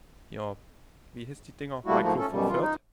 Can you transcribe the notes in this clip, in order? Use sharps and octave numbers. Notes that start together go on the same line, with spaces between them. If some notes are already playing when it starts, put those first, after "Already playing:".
G3 A3 A#3 E4 F#4
G#2 F3 A3 A#3
C#4 A4
F#2 B2 G3
E3 F4
D#4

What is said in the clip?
ja, wie hieß die Dinger? Micro Four Third.